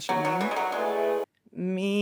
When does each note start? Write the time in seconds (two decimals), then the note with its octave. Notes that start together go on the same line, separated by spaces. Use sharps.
0.09 F#3
0.25 F#3
0.41 E3
0.51 G#3
0.56 F#3
0.71 G#3 A3 E4 G#4 B4 D5